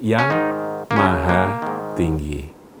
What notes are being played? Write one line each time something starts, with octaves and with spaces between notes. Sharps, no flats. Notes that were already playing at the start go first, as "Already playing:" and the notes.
C#4
G#2 D#3 D#4
A#3
F#2 C#3 C#4
A#3
G#2 D#3